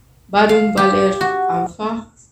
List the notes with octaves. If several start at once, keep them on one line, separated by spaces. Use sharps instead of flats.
F5
G4
F#4